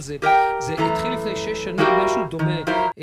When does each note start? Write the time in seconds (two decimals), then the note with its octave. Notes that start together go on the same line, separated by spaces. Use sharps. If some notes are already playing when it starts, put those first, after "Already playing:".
0.22 G4 A#4 D#5 G5
0.77 F#2 E3 A3 A#5
1.78 F3 G3 A#3 E4 F#4 G4
2.39 D#3
2.67 F3 F#3 E4 A#4 C5